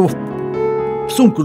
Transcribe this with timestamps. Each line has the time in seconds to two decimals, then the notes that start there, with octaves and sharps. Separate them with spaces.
0.07 C#3 G#3 B3 E4
0.30 F#4
0.54 A4
0.78 G#4
1.02 G#4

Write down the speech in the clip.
его в сумку